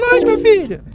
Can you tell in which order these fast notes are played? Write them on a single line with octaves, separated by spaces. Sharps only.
B4 A#4 F4 G4 D4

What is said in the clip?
noite, meu filho.